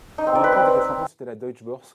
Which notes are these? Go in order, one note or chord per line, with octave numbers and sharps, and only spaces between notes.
D#4
C4
D5
B4
C4